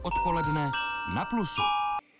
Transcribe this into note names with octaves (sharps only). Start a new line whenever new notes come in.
A#5
F6
D6 G6 E7 F#7
G#5 B5 D6 D#7 F7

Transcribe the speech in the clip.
odpoledne na Plusu.